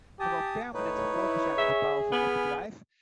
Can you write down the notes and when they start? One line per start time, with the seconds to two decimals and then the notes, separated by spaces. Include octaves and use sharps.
0.20 G4 G#5 A5 D#6
0.74 A2 D#4 B4 C#5
1.14 E4
1.58 G#4 E5
2.12 B3 G#5 B5 F6